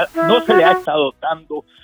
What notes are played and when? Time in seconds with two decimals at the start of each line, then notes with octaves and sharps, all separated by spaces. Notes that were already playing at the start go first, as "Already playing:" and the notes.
0.15 E4
0.47 F#4
0.63 F#4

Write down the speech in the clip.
no se le ha estado dando